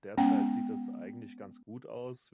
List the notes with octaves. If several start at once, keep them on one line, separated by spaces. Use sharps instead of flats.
G#3 B3 C#4 F#5 G5